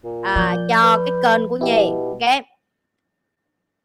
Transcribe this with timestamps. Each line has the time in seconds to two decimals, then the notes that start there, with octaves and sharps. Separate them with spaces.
0.04 A#2
0.36 F3 D5 G6
0.83 B4
1.61 B2 E4 G4